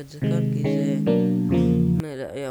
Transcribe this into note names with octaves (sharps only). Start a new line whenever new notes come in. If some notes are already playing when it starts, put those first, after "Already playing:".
C3 D#3 G#3
D#3 G#3 C#4
B2 F#3 A#3 D4
E2 C#3 F3 A#3